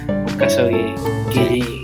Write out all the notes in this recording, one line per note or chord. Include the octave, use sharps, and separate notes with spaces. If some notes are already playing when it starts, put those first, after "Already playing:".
Already playing: D3
G3 D5
E4 C#5
C#4 A4
A2 A4
A4
E4 G4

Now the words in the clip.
un caso que, que,